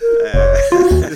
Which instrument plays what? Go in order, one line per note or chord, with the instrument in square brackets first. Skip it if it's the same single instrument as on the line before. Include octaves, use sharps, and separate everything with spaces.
[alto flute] A#4
[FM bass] F1 [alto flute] C#5
[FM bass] F4 [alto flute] F#4
[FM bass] D#2